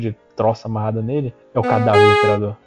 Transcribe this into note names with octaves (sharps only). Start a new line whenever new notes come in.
B3
G#4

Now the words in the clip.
de troça amarrada nele, é o cadáver do imperador.